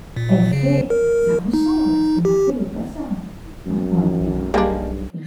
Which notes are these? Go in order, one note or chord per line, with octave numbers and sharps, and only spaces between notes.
A#2
C#3
A#4
D#4
G4
F#2
B1
G2 G3 G#3 A#3 D4